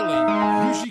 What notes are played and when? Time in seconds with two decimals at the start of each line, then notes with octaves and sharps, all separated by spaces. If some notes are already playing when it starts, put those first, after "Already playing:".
Already playing: D#4 E5
0.13 E5
0.28 G#3
0.42 G#5